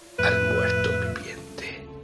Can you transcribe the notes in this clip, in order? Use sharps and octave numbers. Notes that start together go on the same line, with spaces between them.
F2 A2 B4 E5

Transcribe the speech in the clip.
al muerto viviente.